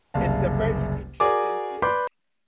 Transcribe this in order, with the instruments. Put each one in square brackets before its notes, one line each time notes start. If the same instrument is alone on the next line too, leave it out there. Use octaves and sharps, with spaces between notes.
[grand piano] F#1 C2 F5 A5
F#4 G#4 A#4 D5 G#5 D6
B4 D5 B5 C6 D6 G6